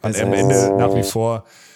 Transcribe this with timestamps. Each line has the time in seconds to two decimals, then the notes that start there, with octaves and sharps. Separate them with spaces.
0.17 G2